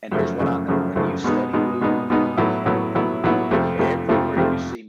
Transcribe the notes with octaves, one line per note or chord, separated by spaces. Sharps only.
F#2 C#3 F3 A3
F#2 C#3 F3 A3
F#2 C#3 F3 A3
F#2 C#3 F3 A3
B2 G#3 B3 D#4
B2 G#3 B3 D#4
B2 G#3 B3 D#4
B2 G#3 B3 D#4
A2 F#3 B3 E4
A2 F#3 B3 E4
A2 F#3 B3 E4
A2 F#3 B3 E4
F2 C3 F3 A3
F2 C3 F3 A3
F2 C3 F3 A3
F2 C3 F3 A3